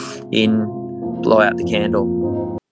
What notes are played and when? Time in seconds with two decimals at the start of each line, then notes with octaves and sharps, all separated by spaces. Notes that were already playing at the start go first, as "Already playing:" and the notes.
Already playing: C3 G#3 F4
0.42 C3 G#3 F4
1.02 F2 F3 A#3
1.61 F2 F3 A#3
2.21 G#2 F3 C4 D#4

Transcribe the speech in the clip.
in, blow out the candle.